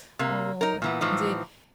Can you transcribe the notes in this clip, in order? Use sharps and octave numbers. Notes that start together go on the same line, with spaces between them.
C3 A#3
D#4 A#4
A#2 E3 B3
A2 E3 F3 D#4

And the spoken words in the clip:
어, 이제